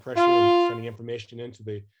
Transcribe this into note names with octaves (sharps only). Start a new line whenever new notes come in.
F4